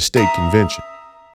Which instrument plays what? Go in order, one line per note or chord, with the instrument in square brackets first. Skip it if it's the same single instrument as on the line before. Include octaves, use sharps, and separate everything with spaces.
[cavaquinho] E5 A#5 D#6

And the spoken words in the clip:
state convention.